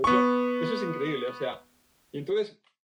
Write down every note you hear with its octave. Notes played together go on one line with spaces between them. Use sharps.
B3 C#6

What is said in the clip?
Eso, eso es increíble. O sea, entonces,